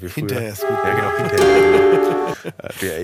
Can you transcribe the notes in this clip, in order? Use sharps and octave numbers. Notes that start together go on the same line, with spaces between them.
G4 G#4 E5
D4 F#4 G4 A4 F5